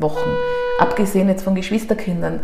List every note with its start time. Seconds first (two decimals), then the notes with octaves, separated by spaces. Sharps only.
0.16 B4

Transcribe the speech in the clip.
Wochen. Abgesehen jetzt von Geschwisterkindern.